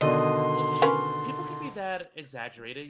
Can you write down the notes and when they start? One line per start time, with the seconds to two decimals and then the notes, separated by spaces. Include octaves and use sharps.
0.01 B2 D3 D#3 D#5 C6
0.82 C#4 A#4 B4